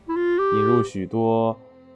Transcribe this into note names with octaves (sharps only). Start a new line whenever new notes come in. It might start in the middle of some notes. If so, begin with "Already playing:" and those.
E4
F4
G4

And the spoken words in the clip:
引入许多